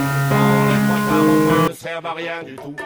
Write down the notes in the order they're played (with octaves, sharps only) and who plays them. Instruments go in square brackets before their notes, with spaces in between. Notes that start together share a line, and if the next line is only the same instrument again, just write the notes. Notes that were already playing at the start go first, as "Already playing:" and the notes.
Already playing: [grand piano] C#3
G#3
G#3
D#3
E3